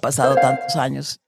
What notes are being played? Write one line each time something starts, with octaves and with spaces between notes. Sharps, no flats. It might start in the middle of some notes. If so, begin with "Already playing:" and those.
C5
C#5
F5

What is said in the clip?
pasado tantos años.